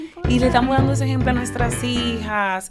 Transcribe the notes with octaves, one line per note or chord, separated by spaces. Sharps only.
D2
A#1
C4
A2
C#2
G2
F1
A2
E2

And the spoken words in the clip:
y le estamos dando ese ejemplo a nuestras hijas.